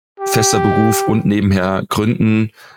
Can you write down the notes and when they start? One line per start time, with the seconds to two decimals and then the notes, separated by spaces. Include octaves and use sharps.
0.20 G4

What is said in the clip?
fester Beruf und nebenher gründen